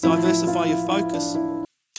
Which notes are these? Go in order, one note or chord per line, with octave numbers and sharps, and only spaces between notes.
A2 F3 E4
E4
F4
E4
E4
D4
E4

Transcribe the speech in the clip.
diversify your focus. It